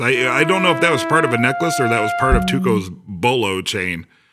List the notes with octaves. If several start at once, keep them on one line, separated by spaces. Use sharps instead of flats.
E4
F5
F#3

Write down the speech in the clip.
I I don't know if that was part of a necklace or that was part of Tuco's bolo chain.